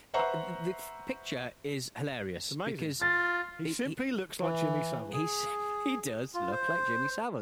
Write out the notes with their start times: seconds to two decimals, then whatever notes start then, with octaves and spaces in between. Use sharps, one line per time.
0.14 B4 C5 E5 F#5 A#5 C#6
3.02 F4 A6
4.41 E3
5.13 G#4
6.34 F4
6.51 C5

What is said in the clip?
Uh, the, f- picture is hilarious because He, he- simply looks like Jimmy Savile. he simply does look like Jimmy Savile.